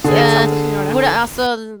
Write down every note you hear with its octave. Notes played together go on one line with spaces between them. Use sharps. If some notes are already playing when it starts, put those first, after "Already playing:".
D3 G#4